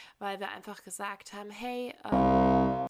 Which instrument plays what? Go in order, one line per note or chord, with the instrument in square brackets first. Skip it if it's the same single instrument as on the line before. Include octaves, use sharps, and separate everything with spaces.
[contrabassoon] C2 [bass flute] F5